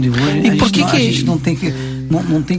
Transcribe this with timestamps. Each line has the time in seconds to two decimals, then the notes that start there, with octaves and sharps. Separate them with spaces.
0.27 G3
0.77 C3
1.65 C3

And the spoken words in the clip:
de hoje e a, gente que não, que... a gente não tem que não, não tem